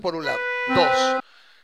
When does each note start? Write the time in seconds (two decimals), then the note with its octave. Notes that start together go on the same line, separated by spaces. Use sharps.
0.25 B4
0.69 C4